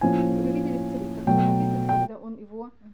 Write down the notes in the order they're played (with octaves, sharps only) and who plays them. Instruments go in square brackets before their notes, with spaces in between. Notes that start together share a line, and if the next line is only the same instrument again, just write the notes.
[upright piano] A2 F3 A#3 C#4 G#5
B2 F#3 A3 G5
G5